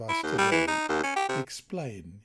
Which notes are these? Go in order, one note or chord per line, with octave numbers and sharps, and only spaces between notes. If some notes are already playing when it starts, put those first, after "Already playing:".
E4
D#2
G3
E3
D#4
D#2
C#4
G4
C3